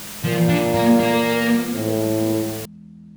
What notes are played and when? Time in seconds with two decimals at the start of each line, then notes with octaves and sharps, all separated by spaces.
0.24 A#2 F3
0.49 D3
0.74 A#3
1.00 A#3
1.75 A2